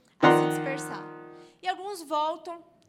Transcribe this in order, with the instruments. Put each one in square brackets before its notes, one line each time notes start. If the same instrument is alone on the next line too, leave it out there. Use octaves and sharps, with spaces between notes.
[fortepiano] D#3 F3 D5 F#5 A#5 C6